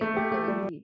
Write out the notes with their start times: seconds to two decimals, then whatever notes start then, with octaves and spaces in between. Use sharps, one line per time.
0.01 A3
0.16 G4
0.31 A3
0.48 G3